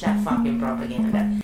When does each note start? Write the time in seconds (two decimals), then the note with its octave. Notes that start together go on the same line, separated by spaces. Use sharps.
0.06 G#3
0.31 B3
0.37 A#3
0.98 A3
1.13 G#3